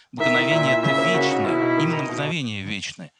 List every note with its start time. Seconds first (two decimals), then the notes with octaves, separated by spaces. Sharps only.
0.20 D#3 E5
0.35 E4
0.51 A#2 E5
0.67 E4
0.83 C#3 E5
0.98 A#3
1.14 C#3 F#4
1.30 D#4
1.46 B2 E4
1.62 D#4
1.77 D#3
1.93 D#4
2.09 B2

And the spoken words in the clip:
Мгновения– это вечный, Именно мгновение вечное.